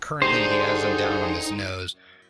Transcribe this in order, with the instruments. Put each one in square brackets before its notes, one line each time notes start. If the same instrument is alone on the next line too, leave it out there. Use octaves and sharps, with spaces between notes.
[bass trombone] D3 [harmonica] D4 G4 G#4 [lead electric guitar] D#4 [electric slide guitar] C5